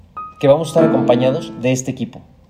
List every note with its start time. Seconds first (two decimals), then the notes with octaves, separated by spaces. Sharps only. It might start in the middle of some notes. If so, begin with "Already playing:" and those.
0.17 D#6
0.78 C#3 A3 A#3 D4 E4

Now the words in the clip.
que vamos a estar acompañados de este equipo.